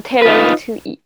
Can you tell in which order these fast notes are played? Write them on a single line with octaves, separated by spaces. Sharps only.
B4 F4 D#4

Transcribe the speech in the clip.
tailoring to e-